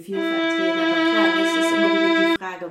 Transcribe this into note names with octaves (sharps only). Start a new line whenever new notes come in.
E4